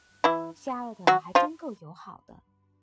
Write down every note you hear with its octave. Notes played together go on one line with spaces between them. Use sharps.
E3 E4
F#3 F#4
F3 F4